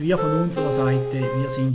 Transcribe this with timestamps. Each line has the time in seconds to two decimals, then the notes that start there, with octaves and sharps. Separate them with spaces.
0.18 A4 C5
0.56 C4 G#4
1.22 C5